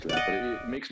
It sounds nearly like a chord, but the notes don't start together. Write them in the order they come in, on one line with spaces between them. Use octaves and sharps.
D5 F#5 D#5